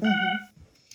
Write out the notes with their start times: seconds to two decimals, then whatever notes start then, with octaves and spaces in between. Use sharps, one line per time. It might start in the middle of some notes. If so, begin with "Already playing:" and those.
0.04 F#5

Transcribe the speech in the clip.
Uhum.